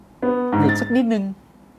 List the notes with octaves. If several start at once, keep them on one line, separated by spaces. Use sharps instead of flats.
B3
G#2
A6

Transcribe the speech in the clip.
หยุดสักนิดนึง